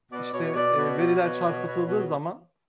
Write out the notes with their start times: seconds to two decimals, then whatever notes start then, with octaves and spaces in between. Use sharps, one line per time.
0.11 B2 D5
0.32 B2 C#5
0.54 B2 D5
0.77 B2 C#5
0.99 B2
1.22 B2
1.43 B2
1.65 B2
1.87 B2